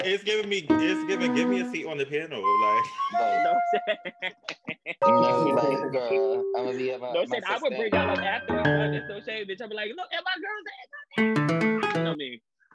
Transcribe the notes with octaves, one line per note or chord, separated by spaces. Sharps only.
D#4
B3
C6
C#6
F5
C#5 A#5 D#6
G4
F#2 D5 D#7
G6
E2 D#5
D3 G6 G#6
A3
D3
E3
A3
G#4
E3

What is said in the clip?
it's giving me, it's giving, give me a seat on the panel. Like, But, No shade. you know, like, girl, I'm gonna be at my. No my shade. I would bring y'all up after we done. There's no shade, bitch. I'll be like, look at my girls. You know me.